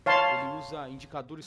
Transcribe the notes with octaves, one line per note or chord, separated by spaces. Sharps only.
C#5 F5 A5 C6